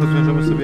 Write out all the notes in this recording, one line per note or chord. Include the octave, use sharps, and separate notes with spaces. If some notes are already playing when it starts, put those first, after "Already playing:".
Already playing: D#3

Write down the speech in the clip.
rozwiążemy sobie